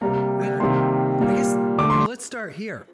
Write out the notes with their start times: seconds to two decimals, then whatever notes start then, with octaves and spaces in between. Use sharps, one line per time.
0.01 C3 G3 A#3 A#5
0.60 C3 D#3 G3 A#3 C6
1.20 A#2 G3 A#3
1.78 D3 A3 D6
1.90 C6